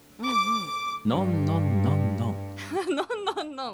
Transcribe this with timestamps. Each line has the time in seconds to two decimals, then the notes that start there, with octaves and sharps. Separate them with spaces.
0.25 D6
1.10 G2